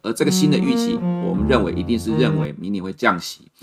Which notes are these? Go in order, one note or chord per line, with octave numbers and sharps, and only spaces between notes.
F#3
A#3
F3
D2
F2
D#3